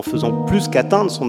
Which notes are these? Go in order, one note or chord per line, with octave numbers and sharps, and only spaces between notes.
D#4
D#3
B3
A#3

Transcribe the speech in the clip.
faisant plus qu'atteindre son